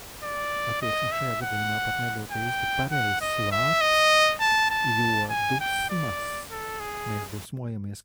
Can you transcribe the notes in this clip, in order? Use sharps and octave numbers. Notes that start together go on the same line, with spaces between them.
D5
D#5
E5
F#5
G5
F#5
D#5
E5
D#5
A5
A5
G#5
G5
D5
A4
G#4